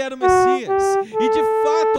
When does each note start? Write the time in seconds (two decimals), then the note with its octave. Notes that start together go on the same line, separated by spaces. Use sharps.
0.22 F#4
0.68 G4
1.15 A4